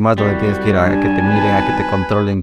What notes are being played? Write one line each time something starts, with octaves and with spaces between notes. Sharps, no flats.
C2 G3 F#4
G2 G#5 A5
G#1 B4